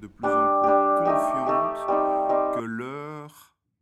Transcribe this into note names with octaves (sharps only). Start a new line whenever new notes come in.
G3 D4 G4
G3 D4 G4
A3 D#4 G4
A3 D#4 G4
G3 C4 D#4
G3 C4 D#4